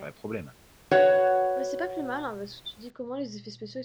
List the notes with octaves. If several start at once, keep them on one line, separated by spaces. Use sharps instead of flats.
F#4 B4 C#5 F#5